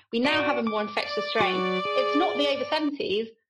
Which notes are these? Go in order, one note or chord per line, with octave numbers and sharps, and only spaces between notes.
F#4 D5
D6
D5
F#3 F#4
G#4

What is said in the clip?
We now have a more infectious strain. It's not the over 70s